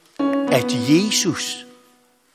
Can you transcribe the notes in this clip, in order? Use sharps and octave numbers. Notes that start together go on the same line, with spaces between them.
C#4
B3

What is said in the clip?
at Jesus